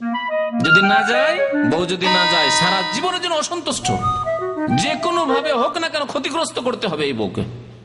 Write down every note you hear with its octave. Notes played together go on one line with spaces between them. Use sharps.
A#3
B5
D#5
A#3
F6
G5
F#5
D#5
C#5
D4
D#4 B5
F#5
D#6
E5
F#4
D#4
G5
F5
E5
C#6
A#4
D#5
D6